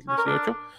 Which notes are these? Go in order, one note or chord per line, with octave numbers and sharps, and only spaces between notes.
C#4
A#4
D4